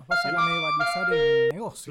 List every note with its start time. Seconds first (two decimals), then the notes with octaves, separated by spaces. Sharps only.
0.11 F5
0.38 D6
0.80 F5
1.11 A#4